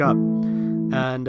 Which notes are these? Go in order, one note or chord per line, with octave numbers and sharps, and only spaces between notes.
E3 A3 E4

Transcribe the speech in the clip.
up. And